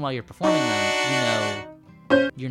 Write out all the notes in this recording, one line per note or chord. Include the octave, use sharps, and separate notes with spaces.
D4 D#4 F#4
C#4 C5 G6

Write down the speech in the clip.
while you're performing them, you know you're